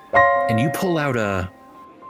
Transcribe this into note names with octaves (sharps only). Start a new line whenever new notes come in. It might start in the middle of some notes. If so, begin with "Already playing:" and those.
C#5 F5 C6 A#6